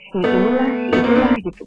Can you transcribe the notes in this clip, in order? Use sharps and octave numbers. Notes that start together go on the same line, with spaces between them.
A3 B3
A3 B3
A#3 C4
C4 D4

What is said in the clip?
si inilah si itulah gitu.